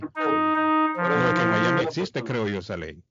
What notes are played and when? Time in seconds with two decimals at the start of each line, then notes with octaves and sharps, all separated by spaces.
0.16 D#4
0.55 D#4
0.97 F3